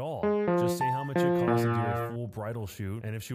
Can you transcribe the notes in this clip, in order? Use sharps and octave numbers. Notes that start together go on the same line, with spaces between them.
G#3
F3
A5
F3
A#2